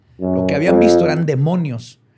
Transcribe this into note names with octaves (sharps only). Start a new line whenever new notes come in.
F#2
F2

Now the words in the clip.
Lo que habían visto eran demonios